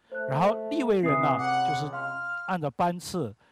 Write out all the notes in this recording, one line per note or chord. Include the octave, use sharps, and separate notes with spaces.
A3 C5 F#6
C3 E3 D#6 C7
C#2 F#5 D6
F5 C6 F6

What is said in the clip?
然后立位人呢，就是按照班次